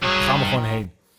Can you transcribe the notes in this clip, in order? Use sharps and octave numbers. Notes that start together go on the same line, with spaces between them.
C2 G2 F#3 G#4 C#5
D#3